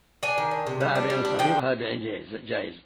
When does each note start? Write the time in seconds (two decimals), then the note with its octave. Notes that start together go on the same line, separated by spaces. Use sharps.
0.23 D4 G#5
0.38 D#3
0.51 D4
0.66 C3
0.81 G3
0.95 D4
1.10 G3
1.25 D4
1.39 F3 G5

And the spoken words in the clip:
باع بيعا صحيح يقال هذا بيع جائز جائز.